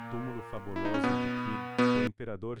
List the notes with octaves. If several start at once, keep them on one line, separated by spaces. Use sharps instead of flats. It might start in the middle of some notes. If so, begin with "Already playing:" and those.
Already playing: A#2 A#3
E4
D#4
C#4
B2 B3
B2 B3